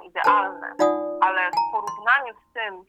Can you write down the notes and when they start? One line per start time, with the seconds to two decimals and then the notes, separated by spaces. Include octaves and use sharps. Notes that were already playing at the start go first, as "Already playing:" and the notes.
0.24 D4 B4 C5 G#5 A5
0.79 D#4 F4 D5 F#5 G#5 D#6
1.53 G#5 A#5
1.87 C6